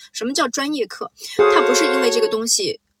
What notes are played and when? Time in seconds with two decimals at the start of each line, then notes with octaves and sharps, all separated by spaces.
1.39 F#4 G#4 A4 C5 C#5 F5 F#5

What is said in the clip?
什么叫专业客？他不是因为这个东西。